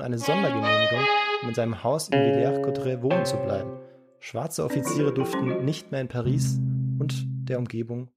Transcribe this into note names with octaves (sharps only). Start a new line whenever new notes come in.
C#4
D#5
G#4
C#3
C3 F4 C5 C#5 G5 A5
C4 D4 B4 D5
D#3 F3 A#3 E4 F4 A4
G4 B4 C5
F3 E4 G4 A4 G5
F#3 G#3 C#4 C5 A5 C6
F4 F#4 C5 D#5
C3 G#3 A3 C4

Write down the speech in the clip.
eine Sondergenehmigung, um in seinem Haus in Villers-Cotterêts wohnen zu bleiben. Schwarze Offiziere durften nicht mehr in Paris und der Umgebung